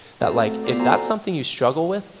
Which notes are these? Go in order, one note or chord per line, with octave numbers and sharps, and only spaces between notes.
C4 D#4 F#4 A4 A#4
A3
B3 E4 F4 G4 A#4 D5
F#4 A4 C5 G#5 A#5 C6